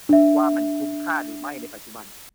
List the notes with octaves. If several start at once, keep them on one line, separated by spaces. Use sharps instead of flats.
D4 E5